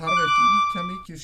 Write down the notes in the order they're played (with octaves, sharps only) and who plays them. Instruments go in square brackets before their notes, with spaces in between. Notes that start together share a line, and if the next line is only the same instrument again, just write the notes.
[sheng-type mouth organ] D6
F#6
D6